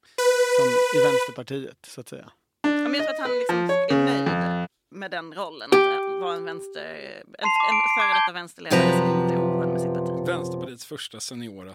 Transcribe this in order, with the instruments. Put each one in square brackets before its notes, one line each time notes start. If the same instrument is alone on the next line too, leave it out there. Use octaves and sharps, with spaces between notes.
[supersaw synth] B4
[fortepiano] D4
D#5
B4
F3
C#5
C#3
F2
[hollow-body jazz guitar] G4
[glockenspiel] A5 C6 C7 F7
A5 D6
D7
C7 D7
D6 G#6
A5 G6 G7
[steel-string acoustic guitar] F#2 C3 F3 B4 A#5